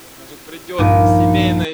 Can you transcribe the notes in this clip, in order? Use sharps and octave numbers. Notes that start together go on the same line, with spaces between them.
A#1 G2 F3 D#4 D6 D#7